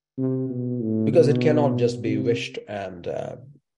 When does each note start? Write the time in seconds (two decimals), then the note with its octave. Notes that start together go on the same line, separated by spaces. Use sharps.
0.18 C3
0.50 B2
0.81 A2
1.12 B2
2.05 C3